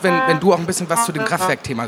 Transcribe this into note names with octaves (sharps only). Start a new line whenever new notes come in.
C4
A#3
A3
F#3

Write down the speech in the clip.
wenn, wenn du auch ein bisschen was zu dem Kraftwerkthema